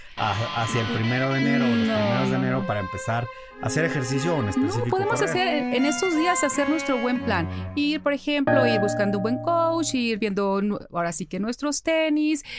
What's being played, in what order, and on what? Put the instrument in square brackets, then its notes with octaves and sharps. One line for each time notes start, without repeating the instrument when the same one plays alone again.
[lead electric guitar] G2 D3
D#2 F#3
C2 E4
E4
B2 C#4
F#4 A4
[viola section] C5
C4 G#4
[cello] D4
B3
F5
C5
C#4
F#2
[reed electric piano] A#2 D4 D#5 G5 G#6